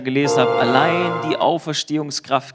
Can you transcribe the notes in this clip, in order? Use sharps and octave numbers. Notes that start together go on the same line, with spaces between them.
D2 A#2 A#4 F5 A5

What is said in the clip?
gelesen habe, allein die Auferstehungskraft